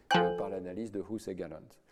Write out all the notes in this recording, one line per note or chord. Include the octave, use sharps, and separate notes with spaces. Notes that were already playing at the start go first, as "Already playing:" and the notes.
F3 A4 G5 G#5 F#6 G6